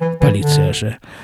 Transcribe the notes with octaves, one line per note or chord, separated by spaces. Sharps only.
E3
E3
D3